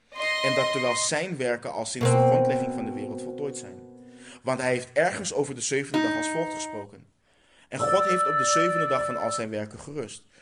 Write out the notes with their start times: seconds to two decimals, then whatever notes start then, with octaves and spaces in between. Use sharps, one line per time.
0.16 D#5 C6
2.01 B2 A#3 C4
5.94 D#4
7.79 D5 E6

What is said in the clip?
En dat terwijl zijn werken al sinds de grondlegging van de wereld voltooid zijn. Want hij heeft ergens over de zevende dag als volgt gesproken. En God heeft op de zevende dag van al zijn werken gerust.